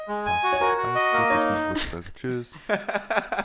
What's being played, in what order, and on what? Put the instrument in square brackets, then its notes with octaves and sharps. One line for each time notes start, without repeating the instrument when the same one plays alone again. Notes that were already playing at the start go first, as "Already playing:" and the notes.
Already playing: [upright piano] D#5
[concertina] G#3
G#5
F#4
[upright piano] C#5
[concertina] F#4 [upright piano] A#4
[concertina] F#4
D#5
A#3
[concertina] D#4 [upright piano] C#5